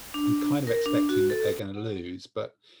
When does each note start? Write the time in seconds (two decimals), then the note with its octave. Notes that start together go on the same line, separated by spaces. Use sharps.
0.14 D4
0.67 A#4
0.86 D4
1.09 F#4
1.30 A4